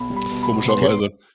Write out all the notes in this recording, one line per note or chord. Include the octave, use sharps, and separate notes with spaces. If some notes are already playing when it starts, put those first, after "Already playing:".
Already playing: B1 B5
G3
B5
B2
B5
B2
B3 C6